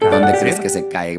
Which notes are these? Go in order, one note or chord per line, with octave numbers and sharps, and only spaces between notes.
A4
D5
F#5
G4